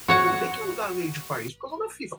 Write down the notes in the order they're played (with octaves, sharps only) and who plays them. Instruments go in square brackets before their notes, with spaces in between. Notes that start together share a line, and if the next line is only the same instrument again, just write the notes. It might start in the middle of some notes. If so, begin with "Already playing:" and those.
[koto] F#4 C#5 F#5